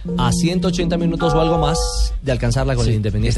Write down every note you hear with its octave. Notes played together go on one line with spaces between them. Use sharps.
F3 A#4
E3 F3 G#3 C#4 E4
B4 F#5 G#5 D6 F6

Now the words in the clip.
a 180 minutos o algo más de alcanzarla con el Independiente.